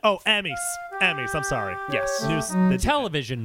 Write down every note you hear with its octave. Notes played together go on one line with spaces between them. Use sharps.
F5
G4
C#5
A3 G4
F#3 D#4